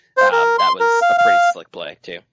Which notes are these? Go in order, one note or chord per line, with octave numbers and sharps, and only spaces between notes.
C5
A#4
C6
A#4
F5
F5